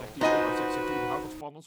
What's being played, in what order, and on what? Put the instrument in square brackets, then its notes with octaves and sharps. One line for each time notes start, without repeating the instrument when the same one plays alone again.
[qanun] D#4 C5 [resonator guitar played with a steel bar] F4 D#5 G#5 [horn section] F#4 B4